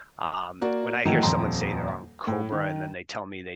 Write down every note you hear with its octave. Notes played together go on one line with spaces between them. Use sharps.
A#3 F#4 D5
D#3 E3 F#3 A3 A#3 D#4
D#1 F2 A#5 C6
A2
D#3